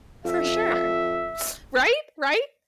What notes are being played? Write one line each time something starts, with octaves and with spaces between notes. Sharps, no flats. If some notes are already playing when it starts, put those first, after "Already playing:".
F2 E5